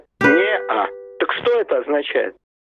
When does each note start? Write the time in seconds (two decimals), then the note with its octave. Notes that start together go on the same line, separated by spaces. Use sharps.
0.21 G4 B4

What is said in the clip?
Не-а. Так что это означает?